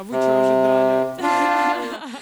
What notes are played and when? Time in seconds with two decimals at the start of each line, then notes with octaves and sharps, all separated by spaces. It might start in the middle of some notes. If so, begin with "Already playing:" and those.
0.12 C3
1.23 D4 F4